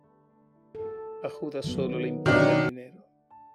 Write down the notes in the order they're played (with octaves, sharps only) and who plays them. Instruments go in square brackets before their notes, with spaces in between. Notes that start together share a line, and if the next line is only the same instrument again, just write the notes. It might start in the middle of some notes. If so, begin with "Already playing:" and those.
[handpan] A4
D#3 F#3 B3
[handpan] B2 C#4 F#5 [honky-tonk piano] D#3 F#3 D4